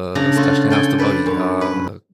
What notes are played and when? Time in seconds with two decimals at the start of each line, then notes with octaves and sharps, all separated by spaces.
0.15 C#3 D4 A#5
0.36 F4 F#4 A4
0.70 A4 G5 G#5
0.98 A4 B4 C5 D5
1.26 F#2
1.61 B4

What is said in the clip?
strašně nás to baví. A